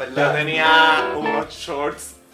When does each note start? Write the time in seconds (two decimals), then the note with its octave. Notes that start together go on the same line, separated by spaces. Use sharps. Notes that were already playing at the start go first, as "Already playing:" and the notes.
0.16 D3 B4 E5 F#5
0.34 B1
0.53 E2 C3
0.65 D4 B4 F6 G#6
0.98 G3 E4 F#4
1.22 A3 E4 A#4 A5